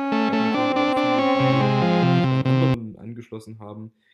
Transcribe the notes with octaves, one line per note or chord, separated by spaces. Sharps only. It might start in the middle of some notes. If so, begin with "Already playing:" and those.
Already playing: C#4
A3
A3
C4 D4
D4
D4
C#4
C3
G#3
F3
C3
C3
C3